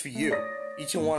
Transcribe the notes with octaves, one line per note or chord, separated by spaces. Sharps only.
A3
C#5 D5 D#6 A#6
G2 A#3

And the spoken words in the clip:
for you. Each and one